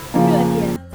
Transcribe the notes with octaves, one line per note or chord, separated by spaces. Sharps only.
C#3 F3 A#3